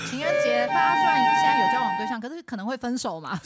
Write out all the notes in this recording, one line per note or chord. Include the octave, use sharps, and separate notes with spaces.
C#5 D5
G5 A#5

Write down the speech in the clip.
情人节，大家虽然现在有交往对象，可是可能会分手嘛。